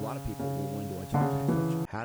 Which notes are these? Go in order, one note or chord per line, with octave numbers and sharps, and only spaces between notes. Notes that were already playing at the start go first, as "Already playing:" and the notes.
Already playing: C#3
C#3
D3
C#3
E3